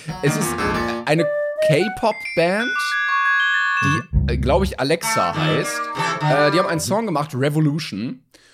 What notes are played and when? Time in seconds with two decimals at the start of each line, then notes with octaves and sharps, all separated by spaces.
0.09 F#3
0.27 D#3 A#3 D4
0.41 E2 A#2
0.58 A#1 F2 G#2 G#4 A4
0.74 A#2 D5 A5
1.17 D5
1.57 D#5
1.79 F#5
2.11 C7
2.25 D7
2.60 F#6
2.76 D6
2.92 G#6
3.09 C#6
3.25 G#6
3.40 G7
3.54 A6
3.77 E7
4.13 C#2 G2
5.03 A3
5.33 D#2 A#2 D#3
5.63 A#3
5.95 C3 E3 A4
6.21 D3
6.33 G3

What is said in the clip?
Es ist eine K-Pop-Band, die, äh, glaube ich, Alexa heißt. Äh, die haben einen Song gemacht, Revolution.